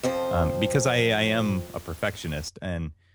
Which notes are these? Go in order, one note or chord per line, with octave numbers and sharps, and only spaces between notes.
F2 F3 C5